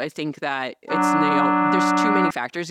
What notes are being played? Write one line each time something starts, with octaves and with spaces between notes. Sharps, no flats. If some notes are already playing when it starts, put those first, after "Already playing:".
F#3 D4